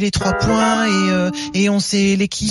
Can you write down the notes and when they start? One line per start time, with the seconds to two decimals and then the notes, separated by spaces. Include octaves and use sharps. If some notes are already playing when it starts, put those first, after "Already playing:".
0.21 G#3 G4 B4 F5
0.47 E4 A4 C5
0.60 A#4 E5 F#5 A#5
0.74 D4 D#6 F#6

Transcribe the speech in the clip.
les trois points et euh, et on sait l'équipe.